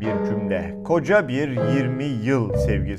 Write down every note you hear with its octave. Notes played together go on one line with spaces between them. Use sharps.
G2 G#3 A#4
D#3 E4 G#4 C5 G5
G#1 C#2 B4 D5